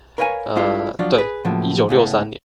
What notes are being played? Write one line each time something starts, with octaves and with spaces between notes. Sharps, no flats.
A#4 B4 C#5 F5 F#5 G#5
G3 G#3 E4 F4 A4
F3 F#3 D4 F4 D5
G#4 B4
A2 C#3 F3 F#3 A#3
C#2 A2 B3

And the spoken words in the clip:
呃，对，一九六三年。